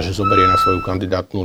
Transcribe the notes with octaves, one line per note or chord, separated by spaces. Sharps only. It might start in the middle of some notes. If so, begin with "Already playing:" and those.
E6